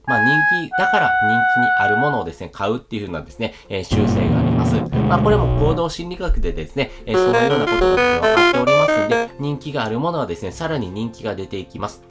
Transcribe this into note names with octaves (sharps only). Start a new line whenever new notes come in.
G#5
F#5
F#1 G2 A#2
E2 A#2 C#3
D2 B2 G#3
B1
F#3
A#3
D3
F4
F#3
B3
A3
F4
C#4
D5
D#4
A#3